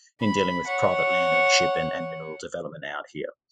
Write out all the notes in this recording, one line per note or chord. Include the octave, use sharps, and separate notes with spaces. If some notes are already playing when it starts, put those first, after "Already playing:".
B5
C#5 F#5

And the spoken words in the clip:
in dealing with private land ownership and, and mineral development out here.